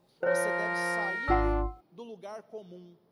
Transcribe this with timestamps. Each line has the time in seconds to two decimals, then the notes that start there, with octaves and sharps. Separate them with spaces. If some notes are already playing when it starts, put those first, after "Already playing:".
0.23 F3 A#4 C5 C#5
1.28 G#1 D4 F4 F#5 C6 E6